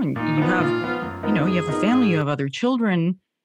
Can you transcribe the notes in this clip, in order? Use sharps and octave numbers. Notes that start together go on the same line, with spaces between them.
A#2 D#4
F3 B3
A#2 F4
F3 B3
F#2
F3 B3 D#4 A#4
F#2 G#4
F3 B3 D#4 A#4
G#2 G#4